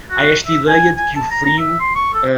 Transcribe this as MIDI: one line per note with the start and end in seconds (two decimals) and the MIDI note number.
0.11 0.34 66
0.46 0.60 76
0.68 0.90 80
0.96 1.11 80
1.16 1.29 81
1.31 1.43 82
1.44 1.57 82
1.58 1.75 76
1.80 1.95 84
1.95 2.09 85
2.13 2.23 69